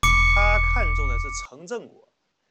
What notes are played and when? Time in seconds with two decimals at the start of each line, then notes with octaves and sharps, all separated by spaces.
0.03 E1 D6 C#7